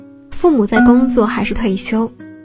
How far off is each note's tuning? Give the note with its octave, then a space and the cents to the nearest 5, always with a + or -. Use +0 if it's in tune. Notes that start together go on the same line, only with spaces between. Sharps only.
B3 -15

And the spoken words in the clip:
父母在工作还是退休？